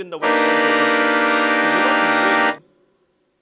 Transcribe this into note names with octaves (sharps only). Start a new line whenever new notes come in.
A#3 D4 D#4 G4 A#4 B4